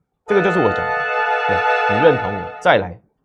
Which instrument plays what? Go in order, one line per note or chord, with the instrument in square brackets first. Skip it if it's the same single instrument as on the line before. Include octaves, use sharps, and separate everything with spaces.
[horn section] A4 B4 D#5 F5 F#5 A5